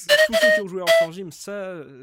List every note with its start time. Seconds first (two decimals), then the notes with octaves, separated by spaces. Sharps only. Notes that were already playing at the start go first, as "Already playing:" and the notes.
0.10 D5
0.17 D#5
0.33 E5
0.41 D#5
0.87 E5